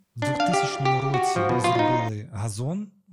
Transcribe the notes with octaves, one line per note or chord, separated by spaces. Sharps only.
D4
F5
G4
G4
F#4
F3
B2
F4
D#4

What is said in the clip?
В 2000 році зробили газон,